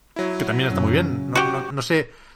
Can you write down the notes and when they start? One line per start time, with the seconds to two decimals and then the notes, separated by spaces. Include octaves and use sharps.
0.16 F#3 E4
0.69 F#2 A#2 C#3
1.35 F#4 G4 C#6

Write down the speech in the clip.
que también está muy bien. No, no, no sé